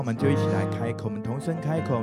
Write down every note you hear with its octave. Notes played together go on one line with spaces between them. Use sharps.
G#2 D#3 F3